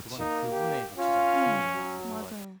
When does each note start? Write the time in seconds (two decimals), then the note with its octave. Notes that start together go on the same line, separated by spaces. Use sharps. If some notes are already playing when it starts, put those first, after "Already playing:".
0.18 A#3 D#4
0.51 G4
0.97 C#4 F4
1.74 F#3